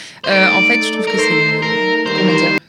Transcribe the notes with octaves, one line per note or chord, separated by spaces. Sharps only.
C5
A3 D#4 A4 D5
A#4
C5
A#4
D#3 G3 A#3 C5
A#4
C5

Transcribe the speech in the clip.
Euh, en fait, je trouve que c'est le, comment dire,